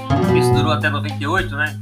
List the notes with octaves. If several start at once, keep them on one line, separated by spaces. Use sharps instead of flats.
C#3
B2
G3
B2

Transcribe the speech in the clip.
porque isso durou até 98, né?